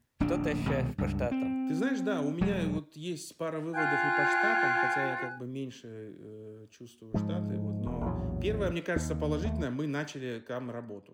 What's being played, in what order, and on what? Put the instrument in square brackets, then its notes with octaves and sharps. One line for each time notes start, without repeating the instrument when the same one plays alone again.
[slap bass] D1 A#1 D4
C2 B2 D#3 G#3
C#2 G2
C4
E1 F#3 G#3
[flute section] F4 [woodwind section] G5 G#5 [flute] F#6
[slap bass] G#2 F3 G#3
E1
A#1 E2 A2 F#3
D#2
D#2 A3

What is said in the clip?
что ты ощущаешь по штатам? Ты знаешь, да, у меня вот есть пара выводов и по штатам, хотя я как бы меньше э, чувствую штаты, вот, но первое, мне кажется, положительное, мы начали там работу,